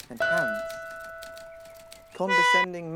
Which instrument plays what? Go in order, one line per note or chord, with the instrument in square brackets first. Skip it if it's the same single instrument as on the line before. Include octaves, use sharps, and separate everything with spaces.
[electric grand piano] E5 F#6
[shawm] B4